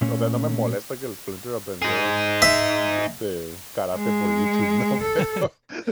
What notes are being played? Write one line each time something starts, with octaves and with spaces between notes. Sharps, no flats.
A#2 A3 C#4
D#4 G#4
E5
G#3
A4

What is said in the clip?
o sea, no me molesta que el Splinter aprendió este karate por YouTube, ¿no? Pero